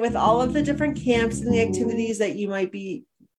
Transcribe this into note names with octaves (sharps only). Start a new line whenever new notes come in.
C#2
E3
C#2
C#3
C#2
E3
C#2
C#3
G2
F#3
A#3